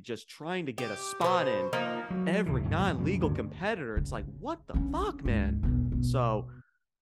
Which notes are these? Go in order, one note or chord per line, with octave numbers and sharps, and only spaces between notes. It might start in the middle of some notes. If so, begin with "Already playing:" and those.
G4
B2 C5
F3 A#3 D#4
F#3
C2 A2 E3
D1 G1 G2 C#3
B1 F2 G#2 F#3
F#2 C#3
G1 D2 G2
C#3
C#4 D4
C#2 G#2
B1 E2
B2